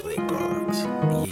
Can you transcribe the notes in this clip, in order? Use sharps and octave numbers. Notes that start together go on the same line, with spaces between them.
G#3 F4
E4
G#3
F4
G#3
G#3
B3
D#3